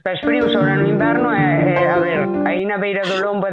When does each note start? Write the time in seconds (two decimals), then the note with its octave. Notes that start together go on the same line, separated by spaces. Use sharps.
0.23 D4
0.41 A#3
0.60 D3
0.80 F3
0.99 D4
1.19 A#3
1.37 D3
1.58 F3
1.76 C5
1.95 F4
2.15 G3
2.34 D4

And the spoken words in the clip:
pés fríos ahora no inverno, é, é, a ver, aí na beira do lombo e